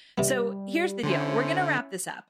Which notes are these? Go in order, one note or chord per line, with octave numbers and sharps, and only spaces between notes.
C3 G3 B3
D3 C#4 E4 C5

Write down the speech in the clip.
So here's the deal. We're going to wrap this up.